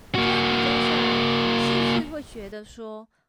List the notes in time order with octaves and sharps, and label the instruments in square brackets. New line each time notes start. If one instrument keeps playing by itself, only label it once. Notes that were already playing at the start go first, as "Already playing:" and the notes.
[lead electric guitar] A#3 F#4